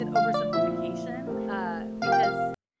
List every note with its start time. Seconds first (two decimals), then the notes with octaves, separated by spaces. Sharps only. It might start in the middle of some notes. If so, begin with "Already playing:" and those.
Already playing: D3 F3 A3
0.16 F5
0.34 D5
0.53 A#2 F3 C4 E4 E5
1.27 A3 C4 G4 A#4
2.02 C3 F3 C4 G4 A#4 F5
2.12 G5
2.23 F5